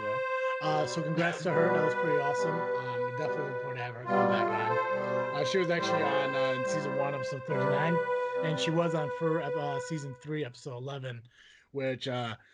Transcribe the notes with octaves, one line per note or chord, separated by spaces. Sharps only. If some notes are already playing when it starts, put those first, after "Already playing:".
Already playing: C5
B2 G3
B2 G3 B4
B2 G3
B2 G3
B2 G3 F4
F4
A4
C5
B2 G3
A2 G3 C5
A2 G3
C3 G3 B4
C3 G3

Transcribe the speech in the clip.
Yeah. Uh, so congrats to her. That was pretty awesome. Um, definitely look forward to have her come back on. Uh, she was actually on uh, in season one, episode 39, and she was on for uh, season three, episode 11, which uh,